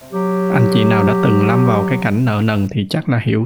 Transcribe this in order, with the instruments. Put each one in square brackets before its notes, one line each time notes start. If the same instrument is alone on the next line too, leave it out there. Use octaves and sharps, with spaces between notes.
[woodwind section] F#3 G4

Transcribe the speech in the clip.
Anh chị nào đã từng lâm vào cái cảnh nợ nần thì chắc là hiểu